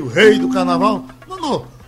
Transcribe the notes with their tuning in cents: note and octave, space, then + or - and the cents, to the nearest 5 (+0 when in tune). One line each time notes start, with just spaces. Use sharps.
C4 -20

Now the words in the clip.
o rei do carnaval. Mano,